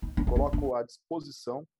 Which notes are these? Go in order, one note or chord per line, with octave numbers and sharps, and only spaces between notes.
D#4
D4
C#4
D4
D4